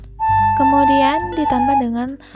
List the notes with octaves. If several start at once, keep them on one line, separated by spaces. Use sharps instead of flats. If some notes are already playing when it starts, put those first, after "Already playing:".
A5
A5
G#5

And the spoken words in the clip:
Kemudian ditambah dengan